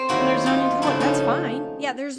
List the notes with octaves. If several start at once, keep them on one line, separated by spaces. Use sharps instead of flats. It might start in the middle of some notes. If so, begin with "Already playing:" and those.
Already playing: C4
D#3 F#3 A#3 E4 F#4
D#4 F4
C#3 F3 A3 D4 E4
C#4 D#4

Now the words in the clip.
there's no need to look. That's fine. Yeah, there's